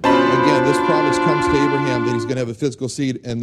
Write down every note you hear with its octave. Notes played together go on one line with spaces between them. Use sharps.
B2 C#4 D4 F4 C5 A5 B5